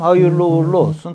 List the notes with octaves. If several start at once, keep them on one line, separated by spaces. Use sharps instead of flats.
D#3
D3
D#3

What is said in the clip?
Hayırlı uğurlu olsun.